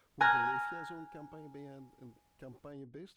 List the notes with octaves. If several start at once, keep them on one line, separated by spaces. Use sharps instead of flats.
G#5 A#5 F6 F#6 G#6 A#6